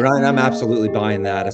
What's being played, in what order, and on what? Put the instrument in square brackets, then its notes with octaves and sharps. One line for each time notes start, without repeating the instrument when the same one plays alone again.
[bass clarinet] A#3 [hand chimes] G#4
[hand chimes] G#4
D#5
G#4
G4
A#4
F5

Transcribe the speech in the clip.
Ryan, I'm absolutely buying that.